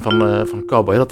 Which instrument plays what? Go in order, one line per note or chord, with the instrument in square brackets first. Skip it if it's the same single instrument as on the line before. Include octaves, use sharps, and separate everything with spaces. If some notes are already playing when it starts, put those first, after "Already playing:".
[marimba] F4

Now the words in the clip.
van, uh, van Cowboy. Dat